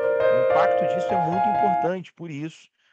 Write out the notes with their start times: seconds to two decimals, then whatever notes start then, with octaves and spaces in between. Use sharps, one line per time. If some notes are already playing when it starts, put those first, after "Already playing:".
Already playing: A#4 C5 D5
0.20 C5 D#5
0.50 D5 F5
1.09 F5 G#5
1.32 F5 G#5
1.54 F5 G#5